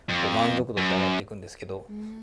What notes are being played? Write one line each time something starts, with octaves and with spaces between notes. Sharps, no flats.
F2
F#2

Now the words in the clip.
こう満足度って上がっていくんですけどうん。